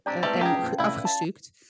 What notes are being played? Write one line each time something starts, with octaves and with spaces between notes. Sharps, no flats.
C4 D4 G4 D5 A#5
G#3 A3 C4 E4 G4 B4 D5 A5
C#4 F4 G4 G#4 A#4 F5
F2 A#2 C4
A2 C3 A3 E4 B4 D5 F5
A5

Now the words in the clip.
eh, en ge- afgestuukt.